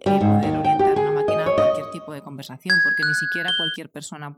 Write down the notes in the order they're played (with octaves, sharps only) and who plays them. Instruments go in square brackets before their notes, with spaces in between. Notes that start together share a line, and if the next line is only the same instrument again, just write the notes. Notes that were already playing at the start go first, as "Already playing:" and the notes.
[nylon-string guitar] G3
G#2
D#2
G5
G4
G#4
D#5
C#5
D#5
[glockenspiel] G#6
F#6
G7